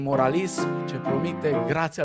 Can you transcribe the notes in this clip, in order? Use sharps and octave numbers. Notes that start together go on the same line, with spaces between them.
E3 G3 C4 E4
D3 F3 C4 F4
G2 F3 C4 E4
A#2 F3 A#3 E4